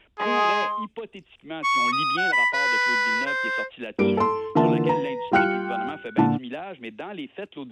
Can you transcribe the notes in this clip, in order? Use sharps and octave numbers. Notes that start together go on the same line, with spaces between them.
G#3 G#4 C6
C#6
D#6
F#5
B5
B4
C5
G2 G3 A#3 D7
A4 C6
D3 E3 A#3 F4 E5 A5
B4 A#5
G3 F4 G5 F6 F#6 C#7
A#2 D3 A5